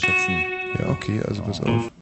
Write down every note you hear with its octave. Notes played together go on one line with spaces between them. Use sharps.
F#4
A#2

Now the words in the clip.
schätzen. Ja, okay, also pass auf.